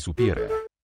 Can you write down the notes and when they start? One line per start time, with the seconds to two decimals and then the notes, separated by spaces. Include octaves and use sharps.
0.18 F#4
0.37 A4
0.48 A4